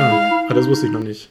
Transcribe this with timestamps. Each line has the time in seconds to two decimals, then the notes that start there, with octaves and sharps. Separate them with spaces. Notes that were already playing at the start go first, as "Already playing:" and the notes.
Already playing: F5
0.11 E4
0.31 E4
0.51 D#4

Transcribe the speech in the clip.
Ah, ah das wusste ich noch nicht.